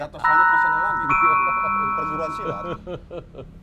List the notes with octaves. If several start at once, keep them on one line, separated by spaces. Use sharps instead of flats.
A#5 B5 E6 F#6 A#6
C#6 E6 D7 D#7